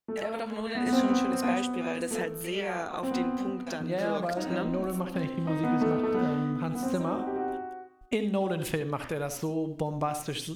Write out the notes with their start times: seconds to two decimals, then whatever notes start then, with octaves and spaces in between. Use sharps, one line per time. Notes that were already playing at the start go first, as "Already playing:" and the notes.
0.08 A3
0.75 B3
0.86 B3
0.93 C4
1.10 B3
1.32 C4
1.43 B3
2.11 A3
3.03 C4
3.11 B3
4.37 D#4
4.46 C4
5.14 C4
5.47 D#4
5.64 B3
5.81 A3
6.03 A3
6.14 B3
6.75 B3
6.83 C4
7.00 D#4
7.15 F#4
7.27 G4
7.36 F#4